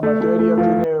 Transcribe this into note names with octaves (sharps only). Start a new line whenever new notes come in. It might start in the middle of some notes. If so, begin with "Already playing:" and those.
A3
A3
A3
F3